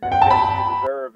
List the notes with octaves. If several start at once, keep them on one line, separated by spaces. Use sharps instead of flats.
F#5
G5
A5
B5